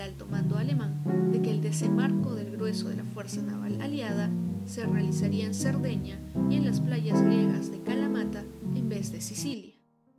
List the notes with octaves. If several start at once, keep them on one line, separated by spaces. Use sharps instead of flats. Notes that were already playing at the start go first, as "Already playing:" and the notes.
Already playing: C#2
C3 D#3 F#3
D3
F3 G#3 C#4 F#4
D#3
G3 A#3 C#4 E4
A2
F#3 A3
B2
G#3 C#4
A2
F3 A#3
G2
D#3 F#3 A#3
G2
D3 F#3 B3 D#4
D2
C3 E3 G3 C4
D#3
G3 C4 E4 A4
E3
G#3 B3 E4 A4
C#2
C#3 F#3 A3
A2
E3